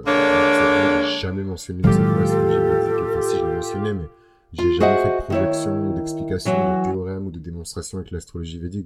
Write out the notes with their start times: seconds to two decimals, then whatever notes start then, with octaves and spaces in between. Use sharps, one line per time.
0.06 D3 G#3 A#3 D4 C#5
1.84 A2 D#3 F#3 G#3 A#3 F4 G4 A4
4.58 F4
4.80 F#4 G#4 C5 D#5 E5 F#5
5.30 D#3 E4 C#5
6.45 E3 F#3 F#4